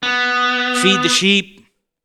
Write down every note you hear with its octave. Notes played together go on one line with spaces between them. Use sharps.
B3